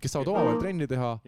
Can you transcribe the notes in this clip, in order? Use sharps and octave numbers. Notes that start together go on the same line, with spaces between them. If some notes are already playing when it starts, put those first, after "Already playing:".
F3 A#3 D#4